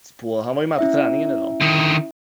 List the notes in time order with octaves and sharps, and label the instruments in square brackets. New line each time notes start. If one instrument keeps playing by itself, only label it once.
[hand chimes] C#4 E4 E5
[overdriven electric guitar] D3 D#3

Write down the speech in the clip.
på, han var ju med på träningen idag.